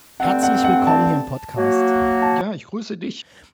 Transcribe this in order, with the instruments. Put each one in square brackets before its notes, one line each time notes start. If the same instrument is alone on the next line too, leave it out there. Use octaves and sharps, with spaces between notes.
[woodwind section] G2 D3 A3 C4 [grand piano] F#5
[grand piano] F#5
F#5
A5
[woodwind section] F#3 A#3 F#4
[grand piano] A5